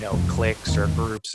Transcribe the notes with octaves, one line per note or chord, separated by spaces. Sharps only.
F#1 C2 F2
G#1 E2 B2 D#3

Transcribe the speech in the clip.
know cliques or groups